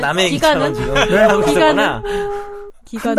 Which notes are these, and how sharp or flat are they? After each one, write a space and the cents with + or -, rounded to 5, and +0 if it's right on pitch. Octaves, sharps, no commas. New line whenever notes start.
G#4 +45
G#4 -40